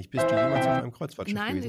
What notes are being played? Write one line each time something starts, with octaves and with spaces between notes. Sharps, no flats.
E3 C5 E5
C5 E5
C3 E5 G5